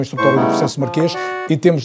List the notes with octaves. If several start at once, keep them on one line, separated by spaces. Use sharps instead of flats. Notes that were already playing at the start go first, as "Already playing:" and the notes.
A2 C5 C#6
C#3 G3 A3 B3 D#4 E4
F3
F#4 D5 F#5